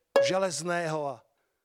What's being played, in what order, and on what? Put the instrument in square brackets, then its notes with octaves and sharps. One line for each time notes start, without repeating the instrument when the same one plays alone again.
[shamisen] C#5